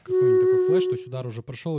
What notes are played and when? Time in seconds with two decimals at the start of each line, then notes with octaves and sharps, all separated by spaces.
0.08 F#4